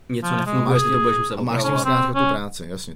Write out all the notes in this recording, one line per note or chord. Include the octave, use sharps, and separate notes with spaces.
F3
G#3
G#4
C#4
C4
C#4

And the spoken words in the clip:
Něco nefunguje, máš ty tím- to budeš muset A máš tím zkrátka tu práci, jasně.